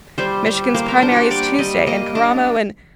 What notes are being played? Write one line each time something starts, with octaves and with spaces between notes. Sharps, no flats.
G3 C5
G3
A#3 C5
A#4
D4 C5
F#4 G4
G3 D5
G3 D#5
A#3 D#5
D4 D#5